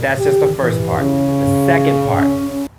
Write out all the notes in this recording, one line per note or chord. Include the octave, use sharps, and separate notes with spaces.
G4
E3
C#3
C#4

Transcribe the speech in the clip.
that's just the first part. The second part